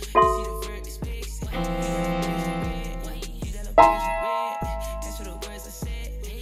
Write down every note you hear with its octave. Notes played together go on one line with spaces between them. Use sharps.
F#4 A4 E5 C6 D#6
E3 F3 C4
E5 G#5 A#5 C6